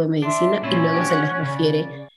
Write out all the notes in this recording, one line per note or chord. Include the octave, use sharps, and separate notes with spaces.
D4 E5 C6
A#2 C#4 E4 F4
D4 F#4 G4
F#5
C#3 D5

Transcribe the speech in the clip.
de medicina y luego se les refiere